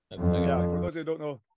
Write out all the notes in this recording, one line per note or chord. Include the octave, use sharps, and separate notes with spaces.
F2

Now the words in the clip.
That's, yeah, for those who don't know,